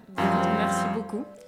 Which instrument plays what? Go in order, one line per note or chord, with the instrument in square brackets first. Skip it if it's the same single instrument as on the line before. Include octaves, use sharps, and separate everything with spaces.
[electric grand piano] F#2 F3 G3 [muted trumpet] C4 [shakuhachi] F5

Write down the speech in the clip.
Bah, écoute, merci beaucoup.